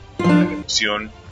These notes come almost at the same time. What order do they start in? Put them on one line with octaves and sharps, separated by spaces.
F4 F3 D4